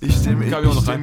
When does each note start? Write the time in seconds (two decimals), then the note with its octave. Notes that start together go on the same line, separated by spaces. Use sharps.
0.09 C#2 F#2 B2
0.26 A#2 G#3 A3
0.63 B1 A2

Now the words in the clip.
Ich stelle mir, Kam ich auch noch stell rein.